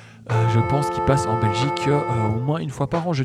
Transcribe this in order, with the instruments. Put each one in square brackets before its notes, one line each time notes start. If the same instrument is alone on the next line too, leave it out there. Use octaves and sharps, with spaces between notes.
[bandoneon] F3 A4